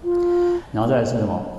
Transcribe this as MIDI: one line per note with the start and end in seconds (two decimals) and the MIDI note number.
0.04 0.56 65